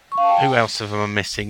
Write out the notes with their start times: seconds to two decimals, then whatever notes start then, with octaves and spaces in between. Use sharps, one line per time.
0.12 C#6
0.18 F5
0.24 A5
0.29 G5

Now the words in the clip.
Who else of them are missing?